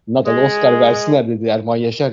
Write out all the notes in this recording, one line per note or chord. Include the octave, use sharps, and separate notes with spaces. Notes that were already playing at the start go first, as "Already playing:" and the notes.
G#3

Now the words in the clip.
Nadal Oscar versinler dedi Erman Yaşar.